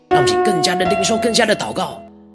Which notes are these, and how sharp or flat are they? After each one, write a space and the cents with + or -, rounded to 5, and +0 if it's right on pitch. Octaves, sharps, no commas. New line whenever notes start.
F#4 -40
E5 +45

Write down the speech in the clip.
让我们更加的领受，更加的祷告，